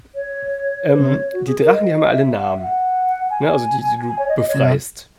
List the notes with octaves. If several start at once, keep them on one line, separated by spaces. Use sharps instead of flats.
C#5
B4
C#5
F#4
G#4
A#4
D#5
E5
F#5
E5
F#5
G#5
G#5
C#5
D#5
D#5
C#5